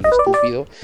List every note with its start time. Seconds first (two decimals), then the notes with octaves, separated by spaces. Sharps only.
0.04 D#5
0.12 B4
0.19 D5
0.26 G4
0.34 D5